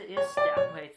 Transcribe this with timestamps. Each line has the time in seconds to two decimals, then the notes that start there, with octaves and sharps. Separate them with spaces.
0.17 C#5
0.37 D5
0.57 C#5